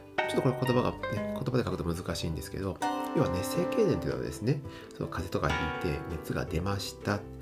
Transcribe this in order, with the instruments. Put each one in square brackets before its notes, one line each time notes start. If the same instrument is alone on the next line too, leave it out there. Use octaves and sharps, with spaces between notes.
[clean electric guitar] F#4 D#5 F#5 G5 A5 A#5
A#5
C5
G#3
[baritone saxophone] C4 [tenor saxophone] D4 [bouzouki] C5 F#5 [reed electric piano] A#5
[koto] B3 C#4 F#4 G4 A#4 B4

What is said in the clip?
ちょっとこれ言葉がね言葉で書くと難しいんですけど要は熱性痙攣というのはですねその風邪とかひいて熱が出ました。